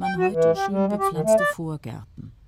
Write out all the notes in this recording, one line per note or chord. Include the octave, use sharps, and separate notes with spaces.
G5
F#4
E3
G4
G3
G#3
G4
D#3
A3
D5